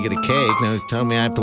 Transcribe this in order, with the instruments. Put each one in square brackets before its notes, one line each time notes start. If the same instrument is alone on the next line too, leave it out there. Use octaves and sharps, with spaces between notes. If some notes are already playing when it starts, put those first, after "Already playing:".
Already playing: [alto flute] A3 [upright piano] D6
[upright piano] E6
D6
D#6
C6
C#6
[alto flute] A#3